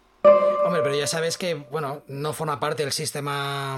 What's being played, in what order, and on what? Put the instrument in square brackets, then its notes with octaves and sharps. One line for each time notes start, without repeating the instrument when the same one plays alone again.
[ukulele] C5 D5